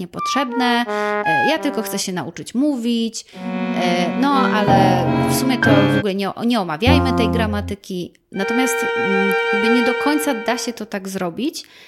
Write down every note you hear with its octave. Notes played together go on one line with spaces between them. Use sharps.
D6
A#4
G#3
G#5
G3
F#3 A#3 B3
G3 A#3 B4
F1 F2 A#3 D#4 G5
C#3 A#3 E4
G#2 C#3 C#4 D4 G6
F2 F3 C4
A#4 G5